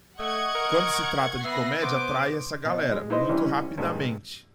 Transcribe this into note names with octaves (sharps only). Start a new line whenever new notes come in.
A3 D#5 F#5 C#6 G#6
A#4
B3 E5 B5 A#6 C7
B3 C5 D6
B2
G#3
D#4 E4 B4 C5 D#5
E3 G3 C#4 D4 E4
C#4
G2 A#2 G#3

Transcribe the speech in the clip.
quando se trata de comédia, atrai essa galera muito rapidamente.